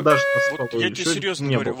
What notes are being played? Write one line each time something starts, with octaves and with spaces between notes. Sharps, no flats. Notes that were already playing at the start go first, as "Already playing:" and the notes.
C#5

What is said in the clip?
даже на Вот я тебе серьезно не говорю, было.